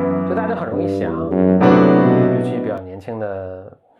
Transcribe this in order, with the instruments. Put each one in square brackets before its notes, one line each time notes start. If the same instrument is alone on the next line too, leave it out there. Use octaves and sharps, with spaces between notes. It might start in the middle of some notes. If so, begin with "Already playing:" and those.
Already playing: [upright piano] F#2 E3 B3 E4
[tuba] G2
E2
F#2
[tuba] A2 [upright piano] C3 F#3 B3 D4 F#4
[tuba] B2